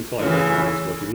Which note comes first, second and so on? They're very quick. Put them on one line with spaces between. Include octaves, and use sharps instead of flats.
A2 C#3 E3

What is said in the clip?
until I read Brian's book, even